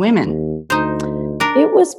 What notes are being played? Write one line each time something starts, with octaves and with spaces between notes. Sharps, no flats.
D#2
D2 D#4 C5
D4 A#4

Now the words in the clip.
women? It was